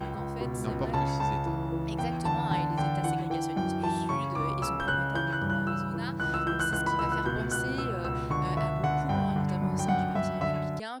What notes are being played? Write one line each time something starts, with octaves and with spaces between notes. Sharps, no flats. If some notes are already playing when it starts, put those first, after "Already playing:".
Already playing: C#2 G5
C#2
B2
C#2
C#3 A5
C#2 A5
E3
E3
E2 G5
D3 A5
D3 A5
D3 G5
E3 F#5
E3 G5
F#2 G5
E3 A5
C#3 C#6
C#2 D6
C#3 E6
G6
C#3 F#6
E3 G6
F#6
G2
F#6
E3 E6
E3
C#2 F#6
E6
E3 G6
F#6
C#2 F#6
B5
C#2 E6
F#6
B2 G6
C#2 F#6
B2 E6
C#2 E6
D3 C#6
D3 E5
D3 F#5
G2 G5
D3
F#2
G5
F#2 F#5
F#2 E5
D3 E5